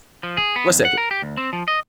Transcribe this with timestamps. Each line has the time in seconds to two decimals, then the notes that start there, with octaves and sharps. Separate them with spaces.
0.23 F3
0.37 G#4
0.56 B3
0.69 F2
0.85 F#5
0.97 A#4
1.11 G4
1.22 D2
1.37 C4
1.53 F3
1.68 D#5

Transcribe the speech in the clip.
One second.